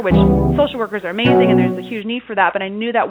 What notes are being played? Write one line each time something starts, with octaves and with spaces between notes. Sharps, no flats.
C#2 C#3 E3 G3 B3
B2 F#3 C#4 F#4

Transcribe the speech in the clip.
which social workers are amazing and there's a huge need for that but i knew that